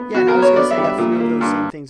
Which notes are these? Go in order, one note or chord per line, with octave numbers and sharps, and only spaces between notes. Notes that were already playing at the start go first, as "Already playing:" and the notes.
Already playing: B3
B2 F#4
A#4
B3
C#5
B3 D5
E5
G3
E5
A#2
A#3
G2